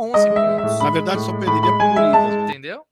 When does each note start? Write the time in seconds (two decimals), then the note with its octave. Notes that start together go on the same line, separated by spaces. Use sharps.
0.14 G#3 D#5
0.30 G#3
0.36 E5
0.47 G#3
0.58 A2 E5
0.80 G#3 B5
0.97 G#3
1.14 A2
1.30 G#3
1.47 A2 B5
1.63 G#3 B5
1.80 G#3 G#5
1.96 G#3 E5
2.13 G#3 A5
2.29 G#3